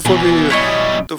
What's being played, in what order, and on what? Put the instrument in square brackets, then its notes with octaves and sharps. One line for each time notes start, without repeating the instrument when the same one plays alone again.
[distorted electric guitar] E2 E3 [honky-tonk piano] B2 G#5
[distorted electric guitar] F#3 G3 [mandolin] E4 C#5 D#5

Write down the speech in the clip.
får vi ju då